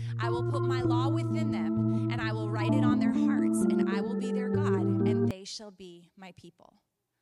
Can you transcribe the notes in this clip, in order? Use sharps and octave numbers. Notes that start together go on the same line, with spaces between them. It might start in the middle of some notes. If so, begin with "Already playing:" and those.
Already playing: A#2
F4
A#2
F4
A#2 E4
A3
A#2
A#2
E4
A3 D4
C4
A3 D4
E4
G3 F4
A4
G3
A4
A2 G4
E4
A#3 G4